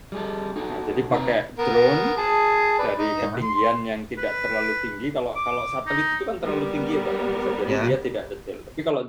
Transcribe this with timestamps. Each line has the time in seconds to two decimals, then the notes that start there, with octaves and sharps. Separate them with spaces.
0.12 G3 G#4 A4
0.56 D#4 F#4 A4
1.10 C3 D#4 B4
1.59 B3 A#4
2.17 G#4 A5
2.79 B4 D5
2.98 D#4
3.42 C6
4.18 B4
5.36 D6
5.86 D#4
6.40 G3 B3 A#4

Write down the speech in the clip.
Nah, jadi pakai drone dari ya. ketinggian yang tidak terlalu tinggi. Kalau kalau satelit itu kan terlalu tinggi ya, Pak ya, bisa jadi ya. dia tidak detail. Tapi kalau